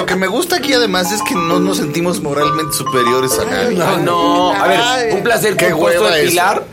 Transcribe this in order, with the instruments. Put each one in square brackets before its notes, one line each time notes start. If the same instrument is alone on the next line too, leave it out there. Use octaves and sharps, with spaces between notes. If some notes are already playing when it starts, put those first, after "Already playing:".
Already playing: [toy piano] F4 A4 C5
D4 G#4 B4
G#5 B5
A5 C6
B5 D6
D4 A4 C5
E4 G#4 C5 B5 D6
C6
D6
A5 C6
E4 A4 C5
D4 G#4 C5
F5 A5
E4 G#4 C5
E5
F4 G#4 C5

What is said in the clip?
lo que me gusta aquí además es que no nos sentimos moralmente superiores a nadie. No, no. A ver, Ay. un placer Qué culposo de eso. Pilar.